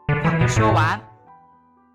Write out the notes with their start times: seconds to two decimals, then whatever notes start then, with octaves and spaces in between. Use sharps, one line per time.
0.09 D3
0.24 E3
0.41 B2
0.56 A2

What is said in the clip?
话没说完，